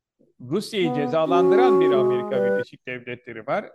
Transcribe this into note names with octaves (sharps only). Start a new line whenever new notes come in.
B3
C#4 F#4
G#3
G3 B4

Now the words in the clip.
Rusya'yı cezalandıran bir Amerika Birleşik Devletleri var.